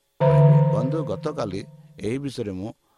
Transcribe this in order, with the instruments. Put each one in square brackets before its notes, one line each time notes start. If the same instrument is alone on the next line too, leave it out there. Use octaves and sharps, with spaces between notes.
[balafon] D3 E3 B4 C5 E5 A#5